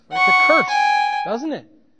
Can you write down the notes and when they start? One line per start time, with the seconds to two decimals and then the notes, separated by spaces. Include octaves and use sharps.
0.12 F#5 C#6
0.69 G5 G#5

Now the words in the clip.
Right? The curse, doesn't it?